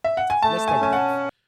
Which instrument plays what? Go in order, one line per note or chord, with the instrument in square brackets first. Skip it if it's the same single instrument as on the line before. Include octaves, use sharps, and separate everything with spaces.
[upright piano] E5
F#5
G#5
[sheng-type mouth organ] A3 [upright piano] A5
[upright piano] G#5
[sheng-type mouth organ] C#4 [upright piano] G#5
[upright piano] F#5